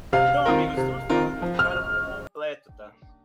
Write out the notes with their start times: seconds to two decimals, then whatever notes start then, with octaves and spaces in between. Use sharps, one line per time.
0.13 C3 F5
0.45 D#3 C4 F4 A#4
0.77 C3
1.10 D#3 C4 F4 A#4
1.42 F3
1.59 F6